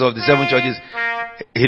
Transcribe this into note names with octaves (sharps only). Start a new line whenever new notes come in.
F4
A#3